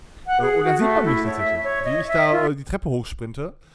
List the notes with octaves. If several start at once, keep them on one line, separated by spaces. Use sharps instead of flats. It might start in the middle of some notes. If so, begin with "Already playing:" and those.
F#5
G#4
F#4
A3
E4
C#5
E5
C#5
D#5
E5
F4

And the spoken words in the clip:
Äh, und dann sieht man mich tatsächlich, wie ich da äh, die Treppe hochsprinte.